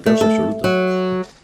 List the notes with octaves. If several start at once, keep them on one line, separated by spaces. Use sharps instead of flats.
A3
A4
F#3